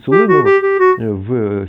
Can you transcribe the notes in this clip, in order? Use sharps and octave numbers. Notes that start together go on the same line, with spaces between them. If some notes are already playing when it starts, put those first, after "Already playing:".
G4
F#4
G4
G4
F#4